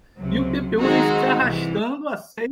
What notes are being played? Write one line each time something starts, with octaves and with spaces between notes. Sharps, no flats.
C#2 C3 F#3
D#3 G#3 C4 D#4 F#4
C2 C3 E3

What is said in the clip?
E o TPU vem se arrastando a seis